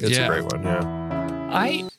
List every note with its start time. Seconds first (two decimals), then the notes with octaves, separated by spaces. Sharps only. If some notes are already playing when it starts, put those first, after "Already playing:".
0.19 E2 E4
0.64 E2 E4
1.10 C#3 E4
1.56 F#3